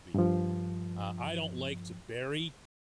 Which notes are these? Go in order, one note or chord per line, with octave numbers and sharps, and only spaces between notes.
G2 F3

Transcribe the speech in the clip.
be. Uh, I don't like to bury